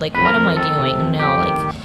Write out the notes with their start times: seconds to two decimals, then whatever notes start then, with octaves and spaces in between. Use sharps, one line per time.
0.15 F2 B4
0.25 A#4
0.36 F2
0.56 D#3 A4
0.78 C3
0.99 F2
1.19 F2 G4
1.40 D#3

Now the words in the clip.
Like, what am I doing? No, like,